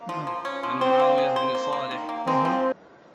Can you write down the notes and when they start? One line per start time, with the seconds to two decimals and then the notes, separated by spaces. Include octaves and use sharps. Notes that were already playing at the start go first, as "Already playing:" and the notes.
Already playing: A#3
0.09 F3
0.27 F3
0.45 C#4
0.63 F3
0.81 C4 C5
1.00 A#3
1.18 G#4
1.36 C5
1.55 A#3
1.73 A#3
1.91 D#3
2.09 A#3
2.26 G#3 C4
2.45 F3